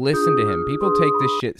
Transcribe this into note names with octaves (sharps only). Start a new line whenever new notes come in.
D4 F4 G#4 D#6 G6
D6 F6
D4 G#4 B4 C6 D#6
D#6
B5 D6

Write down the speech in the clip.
listen to him, people take this shit